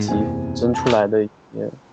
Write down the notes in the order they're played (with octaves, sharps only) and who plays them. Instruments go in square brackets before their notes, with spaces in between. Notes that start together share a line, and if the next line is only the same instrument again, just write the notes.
[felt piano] F#1 E2 C3 E3 G#5
A5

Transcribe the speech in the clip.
及生出来的一些